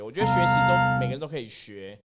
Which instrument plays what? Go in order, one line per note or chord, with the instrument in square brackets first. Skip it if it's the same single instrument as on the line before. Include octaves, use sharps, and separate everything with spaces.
[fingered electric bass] C3 G3 B3 [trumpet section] A4 F5 [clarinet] A#5